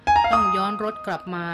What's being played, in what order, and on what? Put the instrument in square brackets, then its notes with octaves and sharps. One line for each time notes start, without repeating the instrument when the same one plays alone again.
[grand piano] G#5
A#5
F5
D#6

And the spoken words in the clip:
ต้องย้อนรถกลับมา